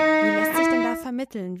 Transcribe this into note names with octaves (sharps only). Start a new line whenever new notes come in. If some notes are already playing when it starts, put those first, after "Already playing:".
Already playing: D#4
E4